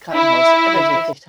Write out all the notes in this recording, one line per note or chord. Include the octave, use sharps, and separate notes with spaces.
E4